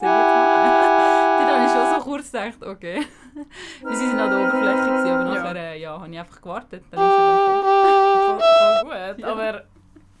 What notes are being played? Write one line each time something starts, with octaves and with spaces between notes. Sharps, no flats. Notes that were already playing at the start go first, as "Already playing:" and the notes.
E4 G4 F#5 G#5
C4 D#4 B4 F6
G4
G4
E5